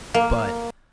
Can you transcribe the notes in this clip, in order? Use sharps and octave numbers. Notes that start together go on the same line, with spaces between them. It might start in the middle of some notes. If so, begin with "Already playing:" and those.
A#3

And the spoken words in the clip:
but